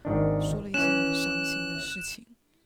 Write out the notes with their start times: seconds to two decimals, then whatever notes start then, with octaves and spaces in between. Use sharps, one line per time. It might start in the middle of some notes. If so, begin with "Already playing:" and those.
0.05 G#1 D#3 D4
0.74 E3 C#4 F#6 E7